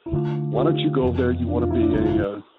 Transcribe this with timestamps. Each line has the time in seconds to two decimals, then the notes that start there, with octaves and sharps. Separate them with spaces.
0.06 E4
0.12 D2 D3 A3 D4 F4
0.53 G4
0.58 F4
1.04 F2 C3 E3
1.48 D4
1.59 F4
1.70 E4
1.82 D4
1.93 G1 F2 C3 G3 E4
2.01 F4
2.09 E4